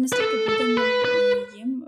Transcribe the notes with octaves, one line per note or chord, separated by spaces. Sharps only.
B4
A4
A4
B4
B4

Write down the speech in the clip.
настільки відданим е, їм,